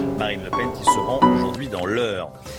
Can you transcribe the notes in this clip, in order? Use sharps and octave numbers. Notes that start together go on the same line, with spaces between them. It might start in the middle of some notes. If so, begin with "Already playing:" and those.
Already playing: F#2 C#3 G3
C#6
B5
B2 F#3 B3 B5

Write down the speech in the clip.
Marine Le Pen qui se rend aujourd'hui dans l'heure.